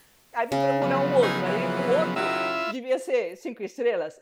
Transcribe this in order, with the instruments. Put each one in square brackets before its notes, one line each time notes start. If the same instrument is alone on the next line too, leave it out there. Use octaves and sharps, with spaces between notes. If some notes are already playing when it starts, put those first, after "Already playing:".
[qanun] C#3
[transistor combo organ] F3 F#3 B3
[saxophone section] A2 D#4 G#4
A#2 E3
[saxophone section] D#3 F#3 [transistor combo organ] E4 F4 E5